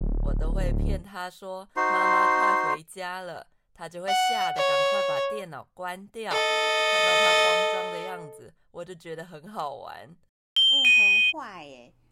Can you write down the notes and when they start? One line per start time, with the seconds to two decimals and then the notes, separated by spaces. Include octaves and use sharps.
0.01 D1
1.77 D#4 F#4 C5 C6
4.08 F#5
4.56 C#5
6.32 A4 D#5
10.56 G7
10.85 D#7